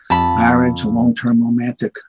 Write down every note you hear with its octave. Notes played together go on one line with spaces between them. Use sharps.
F2 A5 B5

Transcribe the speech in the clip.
marriage, a long term romantic